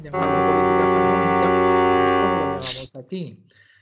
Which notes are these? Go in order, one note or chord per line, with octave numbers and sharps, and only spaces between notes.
F#2 F#3 G4